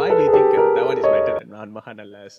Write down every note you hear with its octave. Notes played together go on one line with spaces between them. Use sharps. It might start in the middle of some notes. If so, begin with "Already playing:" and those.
Already playing: G#4 A#4
A4 B4
G#4
G4 A4
G#4 A#4
C#5 D#5